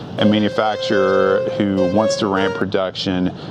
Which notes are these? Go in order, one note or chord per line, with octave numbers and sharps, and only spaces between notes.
C#5
C5
C5
C#5
A#4